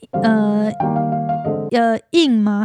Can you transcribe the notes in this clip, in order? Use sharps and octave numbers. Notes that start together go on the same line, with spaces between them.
D3 G3 C4 F5
D#3 G3 A#3 G5
F5
F5
F5
D3 G#3 C4 D#5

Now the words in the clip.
呃呃硬吗？